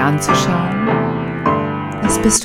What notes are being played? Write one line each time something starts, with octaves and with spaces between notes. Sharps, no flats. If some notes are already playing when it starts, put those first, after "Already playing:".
Already playing: G2 D3 G3
D2 C3 G3 D6
E2 C3 A3
G2 D3 A3 C6
G2 E3 A3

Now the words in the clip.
anzuschauen. Das bist